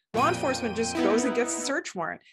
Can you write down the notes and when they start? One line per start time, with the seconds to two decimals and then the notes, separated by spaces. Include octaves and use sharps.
0.14 F2 A#2 G5 D#7
0.95 B3 D#4 E4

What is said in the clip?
Law enforcement just goes and gets the search warrant.